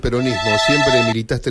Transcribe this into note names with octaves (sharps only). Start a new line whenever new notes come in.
E5 A5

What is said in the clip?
peronismo, siempre militaste